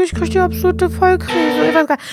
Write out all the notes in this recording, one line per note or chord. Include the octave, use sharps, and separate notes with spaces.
E2 A3
B3 A#4 A5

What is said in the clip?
Ich kriege die absolute Vollkrise. Ich weiß, gar,